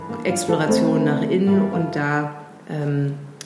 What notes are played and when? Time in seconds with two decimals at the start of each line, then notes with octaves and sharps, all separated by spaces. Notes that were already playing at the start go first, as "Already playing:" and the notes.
Already playing: G2 E3
0.09 A#3 D4
0.29 D4 F4
0.48 F4 A4
0.67 E2 E3 A3 C4
1.46 G2 E3 G3 A#3
1.73 F4 A4